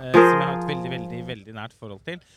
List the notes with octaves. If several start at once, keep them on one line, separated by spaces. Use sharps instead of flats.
F3 G#4 A#4 C5